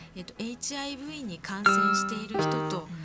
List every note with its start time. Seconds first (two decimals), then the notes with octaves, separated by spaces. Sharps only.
1.66 G3 E6 F6
2.34 D#3 G4